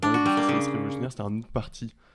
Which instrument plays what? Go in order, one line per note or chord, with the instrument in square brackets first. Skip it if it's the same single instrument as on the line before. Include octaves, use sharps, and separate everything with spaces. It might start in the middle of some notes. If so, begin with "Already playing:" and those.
[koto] D4
F#4
G3
A#3
C#3